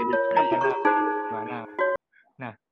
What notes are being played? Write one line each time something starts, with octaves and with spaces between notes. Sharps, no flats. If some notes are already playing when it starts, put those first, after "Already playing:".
Already playing: F4 A#4
C#5
A#5
C#6
D#4 G#4 C5
F#4 C#5